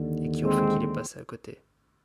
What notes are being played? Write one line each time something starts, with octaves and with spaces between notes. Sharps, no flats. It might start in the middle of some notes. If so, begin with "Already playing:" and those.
Already playing: D#2 D3
G#3 C4